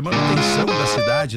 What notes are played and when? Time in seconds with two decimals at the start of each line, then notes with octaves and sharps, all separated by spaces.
0.12 A#2 D3
0.37 G#3 F4
0.68 G#4 C5
0.98 D5